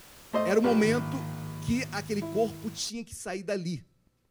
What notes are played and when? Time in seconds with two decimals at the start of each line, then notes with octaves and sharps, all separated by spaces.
0.33 A3 C5 D#5
0.64 A#1 G4
0.84 G#2 D#3
2.22 E4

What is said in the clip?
era o momento que aquele corpo tinha que sair dali.